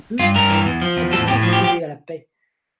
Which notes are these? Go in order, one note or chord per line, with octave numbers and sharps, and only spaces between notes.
G2 F4
G2 A#4
E3
E2
F3
E2
A2 A4
A2 G4
F3
G4
G4